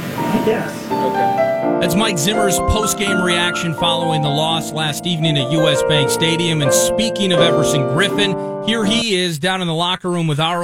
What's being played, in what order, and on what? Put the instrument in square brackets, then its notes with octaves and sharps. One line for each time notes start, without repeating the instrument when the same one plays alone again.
[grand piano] A2 E3 A3 D4 A#5
C3 G3 A#3 D4 A5
G5
E5
D3 F3 A#3 D4
E3 G3 C4 F5
C6
E6
A2 F3 A3 D4 F6
E6
F6
E6
A2 E3 A3 C4 A#5
G5
F5
A2 E3 A#3 D4
D3 F3 A#3 E5
D5
C5
A#4
A#2 F3 A#3 D4 A#4
A4
A#4
D5
A#2 F3 A3 C5
C5
C3 F3 A#3 D5
D3 G3 D4
A2 E3 A#3 D4